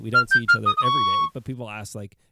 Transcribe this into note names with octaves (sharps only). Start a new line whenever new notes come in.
F6
G6
F6
D#6
D#6
C#6